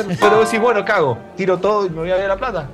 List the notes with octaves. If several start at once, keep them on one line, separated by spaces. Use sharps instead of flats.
G3 F4 G4